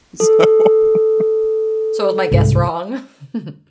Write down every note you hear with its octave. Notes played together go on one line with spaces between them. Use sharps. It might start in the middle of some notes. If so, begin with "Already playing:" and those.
A4
C2 G#2